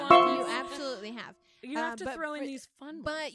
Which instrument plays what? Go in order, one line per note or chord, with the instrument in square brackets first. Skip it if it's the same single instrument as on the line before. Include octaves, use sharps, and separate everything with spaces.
[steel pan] F4 E5 F5 C6 C#6 E6